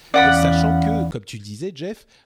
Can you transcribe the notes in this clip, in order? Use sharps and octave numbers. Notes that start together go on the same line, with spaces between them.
E2 E3 C#4 D5 F5 F#5 B5